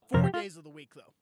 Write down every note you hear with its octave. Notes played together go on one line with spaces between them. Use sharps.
F2 C3 F3 A#4
G4
F4